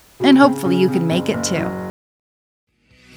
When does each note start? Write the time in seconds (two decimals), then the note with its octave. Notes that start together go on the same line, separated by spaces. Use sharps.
0.20 C#3 F#4
0.43 C#3 C4
0.65 C#3 C#4
0.88 C#3 C4
1.10 F#1 C4
1.33 F#1 A#3
1.56 F#3 E4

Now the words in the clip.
and hopefully you can make it too.